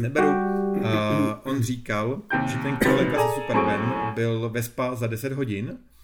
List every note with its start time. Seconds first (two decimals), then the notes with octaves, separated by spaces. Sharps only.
0.18 G3 F#4 G4 G5
2.30 D#2 C3 G5 G6
2.85 C#2 C3 D#3 F#3 B4 A6
3.16 G#4 A4 D5 G#5 A#5
3.54 F#2 A2 C4 G#4 C#6 D7